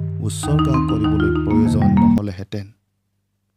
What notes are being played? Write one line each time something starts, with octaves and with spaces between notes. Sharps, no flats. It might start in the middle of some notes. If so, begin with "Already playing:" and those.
Already playing: G2 D#3
D#2 D#3 D#4
D#4
C4
D#4
D#2 D#3 D#4
F4
D#4
A#3
F2 C3 D#3
G3
A#3